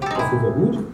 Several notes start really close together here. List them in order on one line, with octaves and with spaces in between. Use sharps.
G4 A4 D#4 G#3 E4